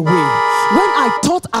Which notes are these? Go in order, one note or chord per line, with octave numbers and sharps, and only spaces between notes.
G#4 A#4 D5 B5